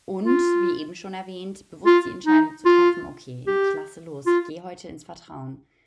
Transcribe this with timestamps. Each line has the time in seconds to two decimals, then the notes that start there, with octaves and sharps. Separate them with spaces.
0.25 F4
1.86 F4
2.26 D#4
2.65 F4
3.47 G4
4.26 F4